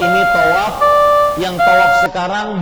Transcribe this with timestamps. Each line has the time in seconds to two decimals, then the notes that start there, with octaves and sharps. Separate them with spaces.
0.02 F5
0.81 D5
1.59 F5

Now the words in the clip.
ini tawaf yang tawaf sekarang